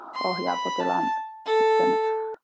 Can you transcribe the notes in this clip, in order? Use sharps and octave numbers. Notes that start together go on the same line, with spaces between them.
C6
B5
A5
A4